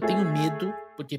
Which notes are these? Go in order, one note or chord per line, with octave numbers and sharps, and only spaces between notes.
A3 G#4